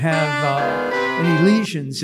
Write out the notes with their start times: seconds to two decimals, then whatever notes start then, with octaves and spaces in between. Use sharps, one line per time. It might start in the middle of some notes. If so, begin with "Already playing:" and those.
0.11 D4
0.57 D#3 G#3 B3 D4 F4 G#4
0.91 C3 B4
1.24 C4 C#4 E4 G4 C5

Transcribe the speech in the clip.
have uh, any lesions